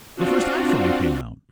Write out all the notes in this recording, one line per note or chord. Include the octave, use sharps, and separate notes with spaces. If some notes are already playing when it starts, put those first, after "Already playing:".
C4 D4 F4 F#4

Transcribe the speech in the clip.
the first iPhone came out.